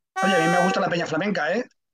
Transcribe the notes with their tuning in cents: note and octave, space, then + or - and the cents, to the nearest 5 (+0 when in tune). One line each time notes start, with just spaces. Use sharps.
G4 -30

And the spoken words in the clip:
Oye, a mí me gusta la peña flamenca, ¿eh?